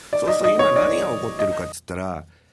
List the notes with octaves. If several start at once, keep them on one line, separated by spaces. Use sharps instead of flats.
D5
D#5
D#5
C#5
D5
D#5